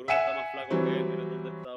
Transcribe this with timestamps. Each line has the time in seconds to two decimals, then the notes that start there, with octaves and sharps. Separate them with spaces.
0.08 E5 F#5 G#5 C#7 E7
0.70 E3 F#3 G3 C4